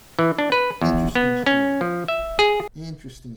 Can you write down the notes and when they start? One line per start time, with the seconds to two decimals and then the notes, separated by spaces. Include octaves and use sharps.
0.19 E3
0.38 D4
0.52 B4
0.81 E2
1.15 B3
1.46 C#4
1.81 F3
2.08 E5
2.39 G#4